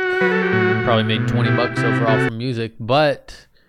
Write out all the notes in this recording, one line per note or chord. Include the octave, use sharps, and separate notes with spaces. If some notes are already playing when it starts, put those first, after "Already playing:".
Already playing: F#4
F#3 B4
A4
G4
A2 F#4
A2
B2
E4 G4
C3 E4 G4
C3 F#4 A4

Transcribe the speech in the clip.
probably made 20 bucks overall from music but